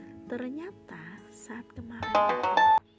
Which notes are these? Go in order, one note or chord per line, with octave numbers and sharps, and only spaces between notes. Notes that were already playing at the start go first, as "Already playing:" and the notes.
A4
G#3
B2
F#3
A5